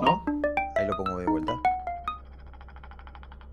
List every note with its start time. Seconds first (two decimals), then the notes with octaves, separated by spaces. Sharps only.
0.07 A#5
0.27 D4
0.44 D5
0.57 G5
0.76 E5
0.92 D#6
1.06 E6
1.27 D#4
1.48 B5
1.65 F#5
1.87 F5
2.08 D#6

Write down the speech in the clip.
¿No? Ahí lo pongo de vuelta.